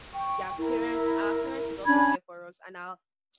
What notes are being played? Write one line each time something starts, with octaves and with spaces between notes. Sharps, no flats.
G5 C#6
E4 A#4
C#4 D4 B5 G#6